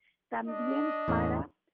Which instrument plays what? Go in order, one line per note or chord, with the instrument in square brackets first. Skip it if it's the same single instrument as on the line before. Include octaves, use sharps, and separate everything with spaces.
[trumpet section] D4 D#5
[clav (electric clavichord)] E2 A2 C#4